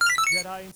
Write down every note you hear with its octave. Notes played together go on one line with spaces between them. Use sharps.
F6
B6
E6
C#7